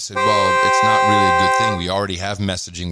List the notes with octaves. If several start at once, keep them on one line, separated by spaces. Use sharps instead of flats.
G4 C5 G5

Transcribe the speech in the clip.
said, "Well, it's not really a good thing. We already have messaging